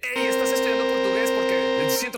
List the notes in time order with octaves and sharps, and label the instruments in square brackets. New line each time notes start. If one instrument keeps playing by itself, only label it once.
[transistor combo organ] C4 A#4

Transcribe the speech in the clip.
hey, estás estudiando portugués porque siento